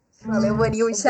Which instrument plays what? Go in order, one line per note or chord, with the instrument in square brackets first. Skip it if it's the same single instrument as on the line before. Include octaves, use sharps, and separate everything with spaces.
[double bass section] D2 C3 A3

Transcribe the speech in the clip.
Valeu, Vanilcha.